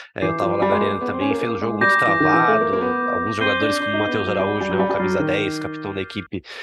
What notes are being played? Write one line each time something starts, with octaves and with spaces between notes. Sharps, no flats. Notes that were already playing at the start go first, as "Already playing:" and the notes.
E3 D6 G6 C7
F3
G3
G#3
A#3
B3
C4
C#4
A#3
A#3
G#3
G3 D6 G6 A#6
E3
D#3
E3
A3
A#3
A#3
B3
C4 G6 C7 D#7 G7
D4
D4
D#4
B3
F#3
G3
G3
F#3
G3
G3
F#3 F6 A6 C7
D#3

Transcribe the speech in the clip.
Eu estava lá na arena também, fez um jogo muito travado. Alguns jogadores, como o Matheus Araújo, né, o camisa 10, capitão da equipe,